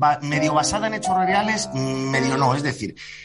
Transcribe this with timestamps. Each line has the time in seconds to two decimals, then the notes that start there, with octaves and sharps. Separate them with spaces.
0.31 C#3 C4 D#4
1.04 F#5
1.29 C2
2.13 A#3 C#5 A6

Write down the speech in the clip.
medio basada en hechos reales, medio no. Es decir,